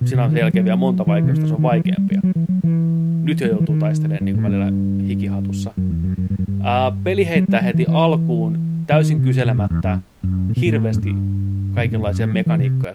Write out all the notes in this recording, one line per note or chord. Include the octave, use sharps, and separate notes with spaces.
B2
C3
D#3
E3
F#3
E3
C3
D#3
D#3
E3
F#3
G3
G3
F#3
E3
F#3
E3
G3
F#3
E3
D#3
G2
A2
G2
F#2
E2
F#2
F#2
G2
F#2
G2
F#3
G3
F#3
E3
E3
D#3
C3
B2
G2
E2
F#2
F#2
A2
B2
A2
F#2
G2
C3
B2
A2
G2
F#2
A2
F#3
E3
C3